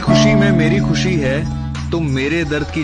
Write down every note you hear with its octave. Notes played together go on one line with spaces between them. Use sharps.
C#3 A3 D4 E5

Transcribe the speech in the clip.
खुशी में मेरी खुशी है तो मेरे दर्द की